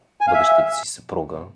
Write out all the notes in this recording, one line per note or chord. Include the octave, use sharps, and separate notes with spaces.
G#5
F5
E5